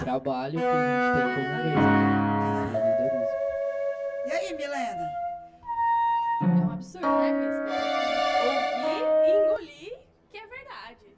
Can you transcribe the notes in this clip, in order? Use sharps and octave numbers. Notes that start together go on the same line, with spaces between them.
B3
F#4
G#2 C#3
C#5 E5
F5
A#5
D3 F3 F#3
C#4 D#4
D5 F5 F#5
D#4 D#5